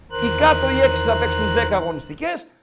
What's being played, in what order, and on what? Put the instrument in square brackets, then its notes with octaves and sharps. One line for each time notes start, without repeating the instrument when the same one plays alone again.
[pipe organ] E2 D#3 A#4 C5 F#6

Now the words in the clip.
Οι κάτω οι 6 θα παίξουν 10 αγωνιστικές